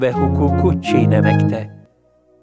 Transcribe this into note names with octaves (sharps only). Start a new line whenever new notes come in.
F2 C#3 G#4
F4
G#2 D#3 F4
G#5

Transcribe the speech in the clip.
ve hukuku çiğnemekte.